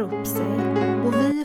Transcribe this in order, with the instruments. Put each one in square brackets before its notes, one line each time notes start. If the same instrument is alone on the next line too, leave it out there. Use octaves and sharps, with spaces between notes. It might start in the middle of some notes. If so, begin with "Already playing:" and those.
Already playing: [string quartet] A2 G#3 C#4
[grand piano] G#4
A4
F#4
G#4
F#4
C#5